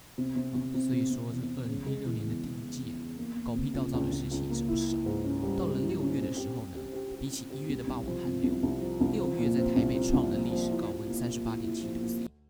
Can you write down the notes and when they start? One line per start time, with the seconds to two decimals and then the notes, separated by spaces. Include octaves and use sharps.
0.18 C3
0.36 C3
0.55 C3
0.74 C3
0.92 C3
1.11 C3
1.30 E2
1.49 E2
1.67 C#3
1.86 G#3
2.05 E3
2.25 E2
2.43 E2
2.61 E2
2.81 E2
2.99 E2
3.17 A#3
3.36 A#3
3.55 C3
3.74 C#2
3.94 C#2
4.12 C#2
4.31 C#2
4.50 A#3
4.68 E4
4.87 E4
5.06 G#2
5.24 C#4
5.43 G3
5.62 G#2
5.81 E4
6.00 C#4
6.18 C4
6.37 G4
6.57 G4
6.75 G4
6.93 G4
7.13 G4
7.32 C4
7.50 G4
7.69 C2
7.87 C2
8.07 F3
8.25 C3
8.43 C2
8.63 C2
8.81 F3
9.01 C2
9.19 F3
9.38 A#2
9.57 C4
9.76 C2
9.94 C4
10.13 C2
10.32 F3
10.51 F3
10.70 E4
10.88 F3
11.07 A#3
11.26 A#3
11.45 E4
11.63 E4
11.82 F3
12.00 A#3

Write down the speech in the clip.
啊，所以说这二零一六年的第一季啊，狗屁倒灶的事情也是不少。到了六月的时候呢，比起一月的霸王寒流，六月在台北创了历史高温三十八点七度 C，